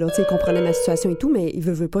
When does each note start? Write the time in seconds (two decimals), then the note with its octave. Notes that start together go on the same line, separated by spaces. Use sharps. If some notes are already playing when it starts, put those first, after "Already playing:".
0.08 D5
0.14 C#5
0.47 A#4
0.56 B4